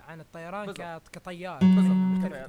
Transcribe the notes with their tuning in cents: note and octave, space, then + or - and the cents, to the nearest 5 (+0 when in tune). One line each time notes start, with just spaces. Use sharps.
F#3 +15